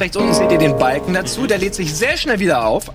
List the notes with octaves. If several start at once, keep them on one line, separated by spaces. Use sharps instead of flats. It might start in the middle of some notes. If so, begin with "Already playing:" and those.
G#3 A#3 C#4 G4